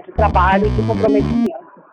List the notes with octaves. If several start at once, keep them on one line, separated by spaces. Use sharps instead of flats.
D#2
C#2
G3
B1
A2
G2
C#4
D2
A#3